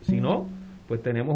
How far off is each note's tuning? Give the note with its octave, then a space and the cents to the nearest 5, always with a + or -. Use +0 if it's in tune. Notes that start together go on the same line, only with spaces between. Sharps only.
F#3 +40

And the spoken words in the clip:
si no, pues tenemos